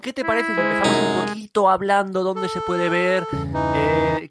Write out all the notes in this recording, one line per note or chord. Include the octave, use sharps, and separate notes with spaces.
E4
G#3 C5
C2 F#2 D#4
A4
E2 G2 C#3
E3 D#4